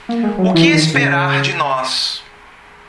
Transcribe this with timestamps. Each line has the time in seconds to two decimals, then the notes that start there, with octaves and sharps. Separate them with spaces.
0.09 A#3
0.23 G#3
0.38 F#3
0.54 E3
0.73 D#3
0.94 C#3